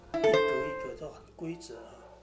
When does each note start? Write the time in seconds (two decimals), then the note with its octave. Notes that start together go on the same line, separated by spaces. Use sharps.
0.14 E4
0.24 A4
0.33 C5